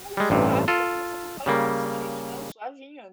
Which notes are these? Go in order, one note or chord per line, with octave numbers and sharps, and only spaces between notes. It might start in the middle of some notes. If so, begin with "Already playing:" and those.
G3 G#3
A1 G2 C3
F4 A4
C#3 G3 A#3